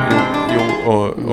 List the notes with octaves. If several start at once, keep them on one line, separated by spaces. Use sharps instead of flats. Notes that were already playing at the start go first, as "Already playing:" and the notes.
Already playing: C3 E3 G#3
D4
C4
D4
E4
F4
G#4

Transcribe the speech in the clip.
jo, jo och,